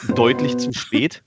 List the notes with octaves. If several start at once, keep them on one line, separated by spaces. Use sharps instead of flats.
B2 C5
B3